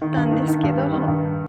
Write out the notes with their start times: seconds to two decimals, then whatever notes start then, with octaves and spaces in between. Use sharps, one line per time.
0.02 D#3
0.16 G2
0.31 D#3
0.48 D#3
0.63 G2
0.77 G3
0.92 D#3
1.08 G2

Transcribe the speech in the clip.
だったんですけど